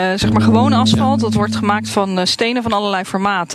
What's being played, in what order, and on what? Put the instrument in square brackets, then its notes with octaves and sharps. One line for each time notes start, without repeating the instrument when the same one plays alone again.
[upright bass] G#2 A3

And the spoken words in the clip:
zeg maar gewone asfalt. Dat wordt gemaakt van eh, stenen van allerlei formaat.